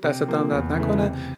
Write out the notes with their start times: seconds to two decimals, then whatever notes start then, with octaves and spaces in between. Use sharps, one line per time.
0.04 C3
0.28 F3 A#3
0.52 E2
0.76 C#3 E3 A3
1.00 C3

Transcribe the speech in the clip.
دستت هم درد نکنه.